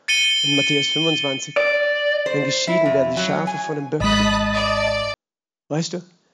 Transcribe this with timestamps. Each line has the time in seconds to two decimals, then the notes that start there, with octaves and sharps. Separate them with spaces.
0.08 A6 C#7 D#7 G7
1.57 D5
2.26 C5
2.67 E4
2.86 F2
3.17 F#3
3.47 G#5
4.00 G#1 G#3 D#5 A5 B5 D#6 F#6
4.54 D5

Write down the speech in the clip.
In Matthäus 25, wenn geschieden werden die Schafe von den Böcken. Weißt du?